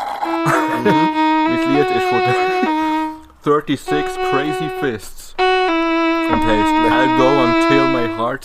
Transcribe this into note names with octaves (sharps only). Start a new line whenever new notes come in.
E4
D#4
D#4
D#4
E4
F#4
D#4
F#4
F#4
F#4
F#4
E4
D#4
E4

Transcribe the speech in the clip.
Mhm. Mein Lied ist von den 36 Crazy Fists. Und heisst Nee. I'll go until my heart